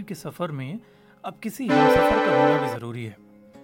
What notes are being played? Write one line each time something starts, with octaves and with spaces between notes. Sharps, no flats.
C4 D4 A4 B4 G5